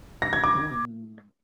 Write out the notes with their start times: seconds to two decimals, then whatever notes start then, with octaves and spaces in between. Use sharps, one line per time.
0.22 A#6
0.33 G#6
0.44 D6